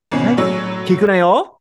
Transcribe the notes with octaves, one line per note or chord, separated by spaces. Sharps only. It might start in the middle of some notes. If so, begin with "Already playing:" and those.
G#1 B2 C#4
A2 F#3 C#5 E6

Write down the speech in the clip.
対聞くなよ。